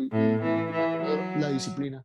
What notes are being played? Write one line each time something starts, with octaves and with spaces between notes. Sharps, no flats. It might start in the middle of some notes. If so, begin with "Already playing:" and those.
A2
E3
E3
F#3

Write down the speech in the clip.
y, y, manteniendo la disciplina.